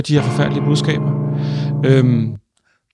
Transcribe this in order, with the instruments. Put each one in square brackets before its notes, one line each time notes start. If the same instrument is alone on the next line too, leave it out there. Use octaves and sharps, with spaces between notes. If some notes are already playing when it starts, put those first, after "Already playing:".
[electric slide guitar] B2 D3 G#3 F4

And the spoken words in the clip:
de her forfærdelige budskaber. Øhm,